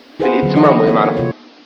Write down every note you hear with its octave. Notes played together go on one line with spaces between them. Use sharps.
E4 G#4 B4 C5 F5 F#5
D3 F#3
E3 E4 D#5 F#5
D#5
A#3 C4 D4 F#4 A4 C#5
C3 F4 C#5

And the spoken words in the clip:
fi litmaam wey macnaha.